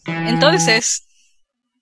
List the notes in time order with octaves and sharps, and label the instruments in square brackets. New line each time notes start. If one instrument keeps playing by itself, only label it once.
[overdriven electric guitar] E3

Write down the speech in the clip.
Entonces,